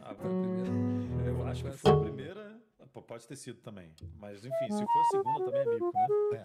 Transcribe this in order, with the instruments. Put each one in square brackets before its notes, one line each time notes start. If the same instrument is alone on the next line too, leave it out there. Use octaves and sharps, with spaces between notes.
[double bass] F#3
G#2 B3
E2 B2
[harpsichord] D3 G#3 F#4
[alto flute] E5
G#3
A#5
G4
A5
F#4
C#5
A#4
F4
F#5
G#4